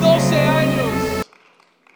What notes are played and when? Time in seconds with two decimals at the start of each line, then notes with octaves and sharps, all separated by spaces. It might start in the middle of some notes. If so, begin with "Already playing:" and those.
Already playing: C#3 F#3 A3 C4
0.12 D#5
0.87 E2 C3 F#3 C#4 A4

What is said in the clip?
12 años